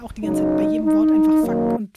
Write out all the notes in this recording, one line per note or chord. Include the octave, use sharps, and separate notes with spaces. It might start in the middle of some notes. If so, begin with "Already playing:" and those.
F#2 C#3 F#3 D#4
D#4
F#2 D#3 F#3 A#3